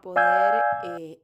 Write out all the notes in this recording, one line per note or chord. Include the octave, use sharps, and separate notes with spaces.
D5 F5 G#5 E6 G6 G#6